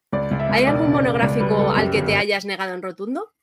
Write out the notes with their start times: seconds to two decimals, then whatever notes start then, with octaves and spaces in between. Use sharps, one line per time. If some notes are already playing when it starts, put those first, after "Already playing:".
0.12 C#2 D5
0.31 C#2
0.40 E5
0.49 C#2
0.67 E1 D5
0.86 C#3
0.95 D5
1.04 E1
1.22 C#2 D5
1.40 G3 B4
1.59 C#2 A4
1.77 F#2 G4
1.96 G1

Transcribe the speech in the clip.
¿Hay algún monográfico al que te hayas negado en rotundo?